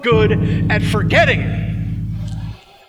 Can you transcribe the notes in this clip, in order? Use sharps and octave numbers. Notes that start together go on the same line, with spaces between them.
A1 F#2 D#3